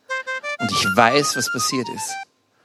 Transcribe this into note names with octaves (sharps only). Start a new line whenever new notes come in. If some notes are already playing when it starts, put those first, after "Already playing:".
C5
C5
D5
F5
D6
F6
D#6
D6
D#6
G6
F6
D#6
C6
A#5
A5
G5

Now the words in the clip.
Und ich weiß, was passiert ist.